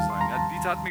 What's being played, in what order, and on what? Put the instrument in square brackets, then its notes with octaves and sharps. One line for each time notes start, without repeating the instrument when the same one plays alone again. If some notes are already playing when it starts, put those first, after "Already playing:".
Already playing: [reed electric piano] D#2 D#3 G3 F5 A5
C6
A#5
A5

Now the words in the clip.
sein. Ja, Dieter hat mir